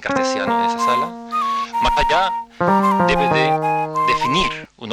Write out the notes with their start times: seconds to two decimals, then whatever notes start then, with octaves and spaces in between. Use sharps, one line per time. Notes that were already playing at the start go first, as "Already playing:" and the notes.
0.09 C#4
0.16 C4
0.47 A#3 A#5
0.79 C6
1.32 D#6
1.42 C#6
1.73 A#5
2.61 F3
2.68 G3 A#5
2.82 C6
2.92 A#5
3.00 F3
3.15 G#5
3.31 D#3
3.39 G5
3.62 G#5
3.94 C6
4.21 A#5
4.25 C6